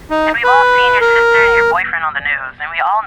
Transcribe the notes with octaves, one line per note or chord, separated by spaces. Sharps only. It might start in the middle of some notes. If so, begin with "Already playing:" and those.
D#4
B4
A#4